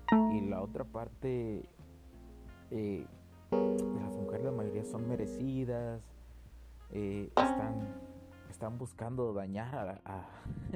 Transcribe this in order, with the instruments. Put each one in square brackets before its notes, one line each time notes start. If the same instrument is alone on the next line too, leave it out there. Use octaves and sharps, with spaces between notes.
[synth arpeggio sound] A3 A#5
[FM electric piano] G3 B3 G#4 A#4 C#5
[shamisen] C4 C#4 A#5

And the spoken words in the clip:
y la otra parte eh, de las mujeres, la mayoría son merecidas, eh, están, están buscando dañar a,